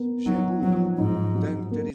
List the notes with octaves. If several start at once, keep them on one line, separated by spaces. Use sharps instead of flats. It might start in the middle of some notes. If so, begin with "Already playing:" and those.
Already playing: B3 A#4
F#3 D#4
F3 F#3
G#2 D#4
F#3
A#3